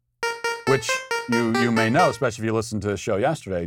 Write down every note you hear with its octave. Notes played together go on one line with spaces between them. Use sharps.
A#4
A#4
A4
C5
A#4
A#4
G4
A4
A#4